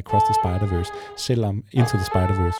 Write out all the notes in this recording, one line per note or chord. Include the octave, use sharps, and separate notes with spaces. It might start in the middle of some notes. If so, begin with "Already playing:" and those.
A4
G#4
G#4
A4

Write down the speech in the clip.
Cross the Spider-Verse, selvom Into the Spider-Verse